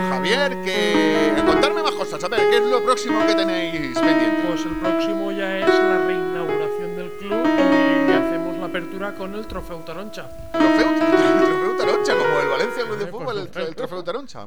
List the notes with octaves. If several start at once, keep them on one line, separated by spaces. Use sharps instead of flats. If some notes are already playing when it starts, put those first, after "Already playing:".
Already playing: F#3
G#3
D#4
E4
E4
F#4
G#4
G#4
D#4
E4
E4
D#4
E4
E4
F#4
G#4
E4
D#4
C#4
D#4
F#4
E4
E4
D#4
E4
F#4
E4
F#4
G#4
B4
A#4